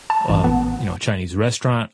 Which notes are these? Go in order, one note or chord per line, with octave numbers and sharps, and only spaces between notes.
A5
A1
B3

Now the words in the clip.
um, you know, a Chinese restaurant.